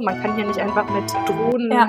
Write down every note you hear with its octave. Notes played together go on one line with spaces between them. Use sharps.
B2 F#5
C#6
G3 C#6
B5
A2 B5
G5
E3 G3